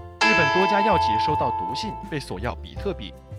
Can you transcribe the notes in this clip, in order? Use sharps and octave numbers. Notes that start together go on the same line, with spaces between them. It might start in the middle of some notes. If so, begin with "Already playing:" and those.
E4 G#4 A4